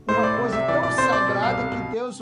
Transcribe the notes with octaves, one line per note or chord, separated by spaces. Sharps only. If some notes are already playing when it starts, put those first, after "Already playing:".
A2 C5
A3 D5
C3
C3 E5
E3 D5
B2 D5
C4 C5
B2 D5
B2
C2 F5
C2
B2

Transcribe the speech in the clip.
uma coisa tão sagrada que Deus